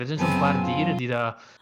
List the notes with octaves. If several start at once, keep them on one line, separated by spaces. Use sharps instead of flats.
F#2 C#3 B3 C4 G#5 A5
F#3 F4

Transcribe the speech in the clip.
Er zijn zo'n paar dieren die dat